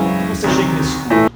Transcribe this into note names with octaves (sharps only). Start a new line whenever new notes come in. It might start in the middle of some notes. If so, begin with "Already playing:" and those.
Already playing: F#2 C#3 E3 G#3
D2 C3 D#3 F#3
A2 E3 A3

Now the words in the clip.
que você chegue nesse culto.